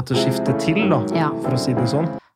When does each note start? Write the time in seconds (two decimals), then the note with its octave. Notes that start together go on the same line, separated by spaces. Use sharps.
0.14 C3 F3 G#3 C4 E4
0.46 C#3 E3 A3 C#4
0.79 G#2 D#3 F#3
1.11 C3 E3 A3
1.44 F#2 D3 G3 C4 E4
1.77 C#3 E3 G#3 C4 E4